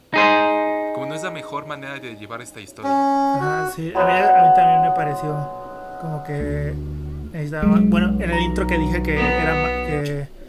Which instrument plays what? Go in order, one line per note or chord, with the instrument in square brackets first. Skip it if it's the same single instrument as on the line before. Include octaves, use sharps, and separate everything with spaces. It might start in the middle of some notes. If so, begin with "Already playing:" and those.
[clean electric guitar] D#4 G#4 C5
[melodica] C#4
F#4
[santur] F#3 G#3 B3
[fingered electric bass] D2
[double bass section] B1 [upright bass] F#3 [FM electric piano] G#3
[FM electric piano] A#5
[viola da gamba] B3